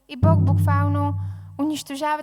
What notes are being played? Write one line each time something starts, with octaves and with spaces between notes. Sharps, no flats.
G2 D#3 E3 D4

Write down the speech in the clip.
и Бог буквално унищожава